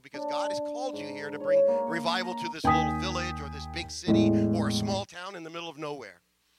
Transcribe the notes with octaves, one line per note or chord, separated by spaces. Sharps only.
D4
G#2
C#5
A#3
C#6
A#5
D#2 G5 G#5 D#6 B6
E2 A2 G#3